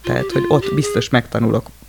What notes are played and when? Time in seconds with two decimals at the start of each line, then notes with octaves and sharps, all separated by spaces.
0.04 F4
0.17 G4
0.31 F4
0.62 G4
0.82 G#4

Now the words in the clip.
Tehát, hogy ott biztos megtanulok